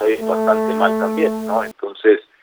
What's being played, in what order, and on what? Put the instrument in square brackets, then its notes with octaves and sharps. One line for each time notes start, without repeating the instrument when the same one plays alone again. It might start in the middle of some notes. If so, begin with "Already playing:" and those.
[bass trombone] A3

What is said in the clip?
ha ido bastante mal también, ¿no? Entonces,